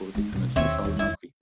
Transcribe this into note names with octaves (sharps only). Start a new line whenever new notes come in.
G#3 D#4
B1 B2
D#2 D#3 C4 C#5 E5
D#2
F2 D3 E4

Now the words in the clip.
գործի քննությունը շարունակվի։